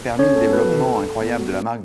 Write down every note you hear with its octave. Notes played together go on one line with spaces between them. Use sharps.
C#4 A4 C#5
B3 A4
F#4 B4
A4
A4
A4
B3
F#4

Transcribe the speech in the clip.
permis le développement hmm. incroyable de la marque